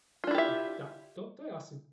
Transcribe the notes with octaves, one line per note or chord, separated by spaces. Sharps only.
D4 E4 F4 G4 E5